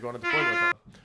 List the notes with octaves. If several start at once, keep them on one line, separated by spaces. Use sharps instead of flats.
F4
E4
F4
F4